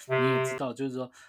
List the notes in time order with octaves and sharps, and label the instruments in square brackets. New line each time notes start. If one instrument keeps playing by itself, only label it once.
[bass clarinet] C3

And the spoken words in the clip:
你也知道，就是说